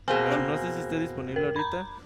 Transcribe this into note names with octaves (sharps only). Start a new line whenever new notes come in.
B2 A#3 C4 G#4 G#5
A#4
A#5 B5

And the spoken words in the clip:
No, no sé si está disponible ahorita.